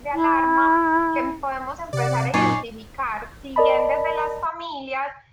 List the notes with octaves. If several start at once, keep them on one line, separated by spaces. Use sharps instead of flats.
E4
C3 D5 F#5
F#2 A#2 D#4 C#5 D5 G#5 C7
A#4 D5 D#5 A5 B5